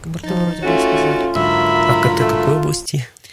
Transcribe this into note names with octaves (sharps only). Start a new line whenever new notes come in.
F3 D#4 A6
A3 C#4 F4 F#4
G#2 D3 F#3 A#4 E5 B5
A3